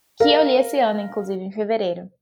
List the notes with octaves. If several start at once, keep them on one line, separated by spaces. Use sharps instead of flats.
A#4 F5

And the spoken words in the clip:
que eu li esse ano, inclusive, em fevereiro.